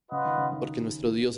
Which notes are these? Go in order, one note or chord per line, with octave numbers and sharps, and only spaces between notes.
C#3 F4 B4 D#5 F#5
D#3
C#3
D#3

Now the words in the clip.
porque nuestro Dios